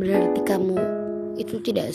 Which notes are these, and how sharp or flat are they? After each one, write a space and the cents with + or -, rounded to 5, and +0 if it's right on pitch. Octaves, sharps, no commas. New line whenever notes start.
B3 +15 D4 +0 G#4 +0
G#3 +0 E5 -20